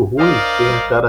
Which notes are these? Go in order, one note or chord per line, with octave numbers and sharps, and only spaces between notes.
A#4 C5 D5 D#5 F5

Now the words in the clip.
o Rui tem a cara